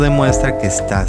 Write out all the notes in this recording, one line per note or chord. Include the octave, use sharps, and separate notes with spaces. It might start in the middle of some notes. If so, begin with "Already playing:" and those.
Already playing: E4 A4
E5
D#5
D#4 G#4 C5 E5 F5 A5